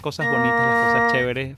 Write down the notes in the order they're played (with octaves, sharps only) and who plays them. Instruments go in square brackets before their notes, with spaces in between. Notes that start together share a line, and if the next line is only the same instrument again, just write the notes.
[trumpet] A#3 [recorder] A#6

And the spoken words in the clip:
cosas bonitas, las cosas chéveres,